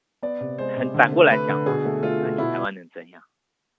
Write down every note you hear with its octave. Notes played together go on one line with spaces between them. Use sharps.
B3 D5
C3
G#3 C5
C3
D3
A3
A3 B4
D3
B2 G#4
A3
A3 F4
B2
B2 E4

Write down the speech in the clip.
很反过来讲嘛，那你台湾能怎样？